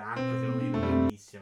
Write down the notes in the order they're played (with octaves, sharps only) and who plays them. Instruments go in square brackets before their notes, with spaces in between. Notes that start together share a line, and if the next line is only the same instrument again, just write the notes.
[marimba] B2 [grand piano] C4
[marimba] B2
B3
D4
[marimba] F2 [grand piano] A3
[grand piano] G3
[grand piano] A3 [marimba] C4